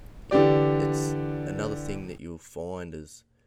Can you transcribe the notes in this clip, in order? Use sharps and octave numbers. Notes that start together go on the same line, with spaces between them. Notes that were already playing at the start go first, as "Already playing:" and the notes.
D3 E3 G4 D5